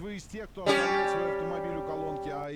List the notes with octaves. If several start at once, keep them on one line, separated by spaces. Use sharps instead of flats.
G3 C#4 G4